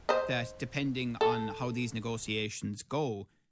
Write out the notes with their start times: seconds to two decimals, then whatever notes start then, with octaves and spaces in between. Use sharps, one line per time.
0.09 C5 D#5
1.21 A4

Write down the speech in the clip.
that depending on how these negotiations go,